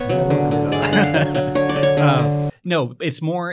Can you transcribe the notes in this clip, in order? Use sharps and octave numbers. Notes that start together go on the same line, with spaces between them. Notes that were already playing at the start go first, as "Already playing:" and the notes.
Already playing: B3 C#5
F#3
D3
D3
G#3 D5
F5
D3 F#5
F5
F#3
F#3
D3 C#5
D5
D3
C#5
D3
D3